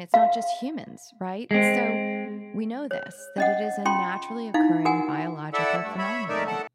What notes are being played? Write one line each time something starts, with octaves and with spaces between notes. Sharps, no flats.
F5
G#3 C4
C#5
C#4 D#5 F#5
C#4 F4 G5 C6
D#4 E4 F5
F#4 A#4 F#5 G#5
E4 A4 D5 E5 F#5 E6
G2 A3
C#5 E5 B5
A3 D#4 A#4 D5 E5
A4 F#5 A5